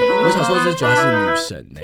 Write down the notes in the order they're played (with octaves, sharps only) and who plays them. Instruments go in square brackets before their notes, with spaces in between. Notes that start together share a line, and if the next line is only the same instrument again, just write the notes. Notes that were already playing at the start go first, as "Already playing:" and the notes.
Already playing: [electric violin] B4
[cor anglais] F#3
F#3
[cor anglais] A#3 [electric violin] C5
[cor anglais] B3
[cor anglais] D4 [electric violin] B4
[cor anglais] E4
D#4
E4